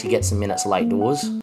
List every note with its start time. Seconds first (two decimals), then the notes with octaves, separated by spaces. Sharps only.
0.06 F#4
0.21 F#2
0.50 F#5
0.81 A#3
1.01 F#5
1.23 A3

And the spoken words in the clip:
he gets some minutes late doors.